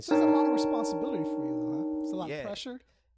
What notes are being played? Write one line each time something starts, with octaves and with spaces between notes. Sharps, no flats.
D4 D#4 A#4 C#5 G5 A5